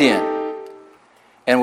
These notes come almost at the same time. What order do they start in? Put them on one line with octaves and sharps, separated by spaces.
G4 D#4 A4